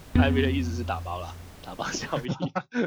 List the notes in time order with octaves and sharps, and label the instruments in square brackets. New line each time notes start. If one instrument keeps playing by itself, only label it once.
[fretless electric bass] F2 B3 C4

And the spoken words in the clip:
Ivy 的意思是打包啦，打包交易，